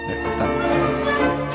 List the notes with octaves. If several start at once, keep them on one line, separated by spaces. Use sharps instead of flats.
A3 F4 A4
C3 A4 D5
A3 D5
C5
C3 A4 D5
A3